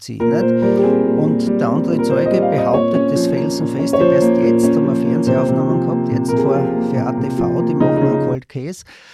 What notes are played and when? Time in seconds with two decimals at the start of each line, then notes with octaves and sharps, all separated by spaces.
0.20 A#2 A#4
0.41 A#2 C5
0.62 G3 A#4
0.77 G4
0.83 C4 G#4
1.05 A#2
1.26 A#2
1.47 G3
1.68 C4
1.89 A#2
1.99 A#4
2.10 A#2 C5
2.26 D#5
2.31 G3
2.42 F5
2.52 C4
2.58 D#5
2.73 A#2 C#5
2.95 C#4
3.15 F3
3.36 A#3
3.58 A#2
3.79 C#4
3.93 C#5
4.00 F3 C5
4.21 A#3
4.42 A#2
4.64 C#4
4.85 F3
5.06 A#3
5.27 C3 C5
5.48 C3
5.69 F3
5.91 A#3
6.11 C3
6.29 A#4
6.32 C3
6.37 G#4
6.46 G4
6.54 F3 F4
6.75 A#3
6.96 C3
7.17 C3
7.38 F3
7.60 A#3
7.80 C#3 D#4
7.96 D#4
8.02 C#3
8.12 D#4